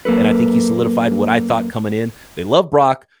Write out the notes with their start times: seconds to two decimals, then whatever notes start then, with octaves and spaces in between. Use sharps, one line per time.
0.05 F#2 A#3 D#4 A4 B4